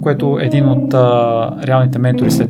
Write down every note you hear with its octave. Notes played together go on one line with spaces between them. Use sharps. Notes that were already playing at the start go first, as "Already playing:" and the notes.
Already playing: C3 D#3 G3 B3
B3
D#4
D4
C#4
C4
B3
C3 E3 A3 C4